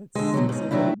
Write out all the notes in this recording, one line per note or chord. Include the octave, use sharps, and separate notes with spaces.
D3 G#3
B2 F#3
G#2 D#4
D#3 F#3 A3 D4 E4